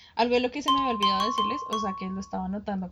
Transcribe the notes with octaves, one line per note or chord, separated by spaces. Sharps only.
C6
C6
C#6
C6
C#6